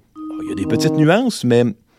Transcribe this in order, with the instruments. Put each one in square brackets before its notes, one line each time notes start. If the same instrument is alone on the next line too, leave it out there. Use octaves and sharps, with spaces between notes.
[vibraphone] D#4
D#4
C4
[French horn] D#3 [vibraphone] C4
[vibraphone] C4